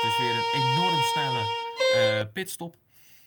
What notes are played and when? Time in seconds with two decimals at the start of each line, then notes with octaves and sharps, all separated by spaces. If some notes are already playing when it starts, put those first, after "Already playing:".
Already playing: A#4
1.78 C5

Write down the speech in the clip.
Dus weer een enorm snelle eh, pitstop.